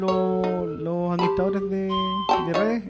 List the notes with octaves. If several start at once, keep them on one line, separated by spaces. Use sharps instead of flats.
A4 C#5
D#4
G4 C5 A5 B5
C6
F#3 G5 A5
D#4 F4 C#5